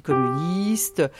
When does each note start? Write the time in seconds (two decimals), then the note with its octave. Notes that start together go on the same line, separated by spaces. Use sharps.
0.11 G4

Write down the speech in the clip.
communiste,